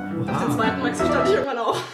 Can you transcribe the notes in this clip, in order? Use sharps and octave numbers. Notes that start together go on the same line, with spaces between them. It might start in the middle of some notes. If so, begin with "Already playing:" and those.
Already playing: G2 F#5
E3
D2 G5
D3
F#2 F#5
D3
E2 E5
D5
B2 E5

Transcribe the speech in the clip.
Oha. Auf dem zweiten Maxi stand ich irgendwann auch.